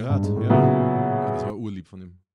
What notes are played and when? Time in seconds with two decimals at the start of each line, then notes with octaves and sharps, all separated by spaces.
0.10 G2
0.23 G#2
0.36 A2
0.50 A#2 C#3 F#3 B3 E4